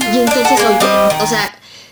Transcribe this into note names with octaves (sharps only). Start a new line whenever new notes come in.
F4
D4 D5
A4 F#5 A5
G#3 A#3
G3 C4 D#5
D#3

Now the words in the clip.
Y entonces oigo, o sea,